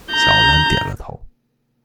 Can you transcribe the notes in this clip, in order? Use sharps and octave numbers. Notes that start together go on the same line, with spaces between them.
A#5 G6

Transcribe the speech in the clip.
小兰点了头。